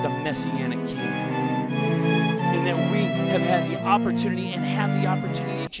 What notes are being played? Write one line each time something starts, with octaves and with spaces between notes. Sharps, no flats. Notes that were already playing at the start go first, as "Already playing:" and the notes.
Already playing: B2 F#3 A5
C3 E3 G#3 B3
C3 D#3 G3 B3 G#5
A5
C#3 E3 A3 G#5
G#5
C#3 F3 A#3 A5
E5
C3 E3 G3
A#2 F3 A#3
D3 G3 B3 F5
C#3 E3 G#3 B3